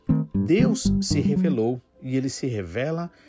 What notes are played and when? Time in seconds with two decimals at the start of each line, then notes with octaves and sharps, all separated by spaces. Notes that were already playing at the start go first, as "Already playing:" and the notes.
0.09 D#3 A3 C4
0.34 G2 G3
0.59 D#3 F#3 A3 C4
0.85 G1 G3
1.10 G2 D#3
1.25 G3
1.36 F#3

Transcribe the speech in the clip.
Deus se revelou e ele se revela